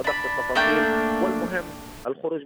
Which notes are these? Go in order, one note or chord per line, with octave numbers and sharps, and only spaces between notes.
D4 B5
A3 A#3 D4 G5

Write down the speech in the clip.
أدق التفاصيل والمهم الخروج